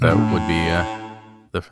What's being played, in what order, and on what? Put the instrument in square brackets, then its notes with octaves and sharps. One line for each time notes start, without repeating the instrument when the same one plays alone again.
[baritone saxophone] A2 [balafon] A3 D4